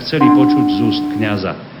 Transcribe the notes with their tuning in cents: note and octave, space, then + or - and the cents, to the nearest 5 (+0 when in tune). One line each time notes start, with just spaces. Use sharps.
D4 +15 F#5 +0 C6 +0